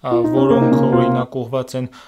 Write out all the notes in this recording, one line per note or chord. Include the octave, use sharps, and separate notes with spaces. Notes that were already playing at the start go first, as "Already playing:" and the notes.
F4
D#4
C#4
C3 A#3 C4
D#4
C#3 C#4
C3 C4 F4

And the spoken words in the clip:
որոնք օրինակ ուղված են